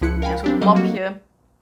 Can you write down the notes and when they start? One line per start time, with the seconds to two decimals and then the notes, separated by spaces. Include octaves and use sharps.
0.01 C#2 F3 E4 F#6 C#7
0.22 A#4 F5 G5 G#5 B5
0.44 C4 D4 G4
0.61 F#3 G3 A4 D#5 F5
0.75 A#3 F#4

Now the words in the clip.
ja, zo'n mapje